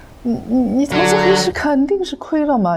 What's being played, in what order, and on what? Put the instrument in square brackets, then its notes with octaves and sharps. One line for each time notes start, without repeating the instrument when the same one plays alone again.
[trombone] D3 [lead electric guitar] F#3